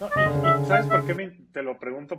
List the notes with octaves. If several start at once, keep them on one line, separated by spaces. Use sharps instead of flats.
D5
C#3 D#5
D3
C#3
E5
F5
E5